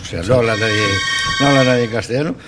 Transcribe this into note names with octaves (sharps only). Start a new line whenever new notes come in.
C#6 G6 A#6